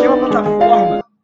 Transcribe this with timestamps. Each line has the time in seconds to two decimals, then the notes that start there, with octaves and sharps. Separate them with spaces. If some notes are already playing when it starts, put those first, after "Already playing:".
Already playing: B3 D4 D#4 B4 D5
0.30 G#3 G#4
0.46 G#3 G#4
0.60 F4 F5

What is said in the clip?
tem uma plataforma